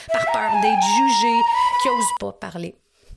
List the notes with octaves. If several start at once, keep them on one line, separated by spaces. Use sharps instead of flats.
E5
A#5
A5
G#5
G5
G#5
A#5
B5
B5
C6
B5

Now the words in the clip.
par peur d'être jugé, qui n'osent pas parler.